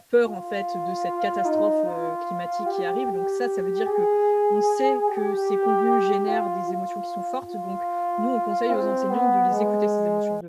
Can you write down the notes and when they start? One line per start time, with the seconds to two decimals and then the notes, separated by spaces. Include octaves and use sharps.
0.25 F4
1.45 D#4
1.85 F4
2.66 G4
3.06 G4
3.87 G#4
5.08 G4
6.28 F4
6.69 F4
7.49 F4
8.70 C4
9.10 B3
9.50 G#3